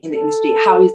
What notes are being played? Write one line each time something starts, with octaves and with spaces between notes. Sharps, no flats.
A4